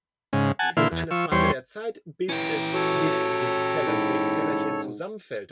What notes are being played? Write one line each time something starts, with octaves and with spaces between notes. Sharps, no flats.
G#2 C#3
F#5 G#5 A5
A#2 D3 E3 E4 C6 F6
E2
F3 C#6 E6
E2 G3 C5 C#5 C6
E3 C#4 G4
F#4 A4 C#5
G#2 E4